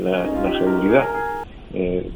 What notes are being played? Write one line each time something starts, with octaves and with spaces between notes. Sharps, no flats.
C#4
D#4
F4
G4
A#4
G#4
A#4
G#4